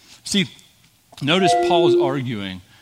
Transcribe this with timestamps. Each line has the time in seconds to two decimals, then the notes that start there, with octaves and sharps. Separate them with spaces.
1.39 F5
1.46 B4
1.52 F4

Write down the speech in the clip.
See, notice Paul's arguing